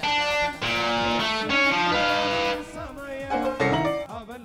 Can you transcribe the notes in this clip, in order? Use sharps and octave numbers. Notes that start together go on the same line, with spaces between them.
D4
A#2
A3
C#4 C#5
F3
B4 F5
A#3 D4 C5 F#5 G#5
C5
C2 C#4 A4 A#6 C7 C#7
D#3 E4 A#5 F#7
D5